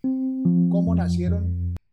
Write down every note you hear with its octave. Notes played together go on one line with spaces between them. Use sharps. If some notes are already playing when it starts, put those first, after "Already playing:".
C4
F3
F2
F2